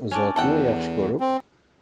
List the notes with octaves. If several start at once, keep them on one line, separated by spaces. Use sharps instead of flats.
C#4 D4 D5
E2 A4 F#5 G5
C4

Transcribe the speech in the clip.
zotni yaxshi ko'rib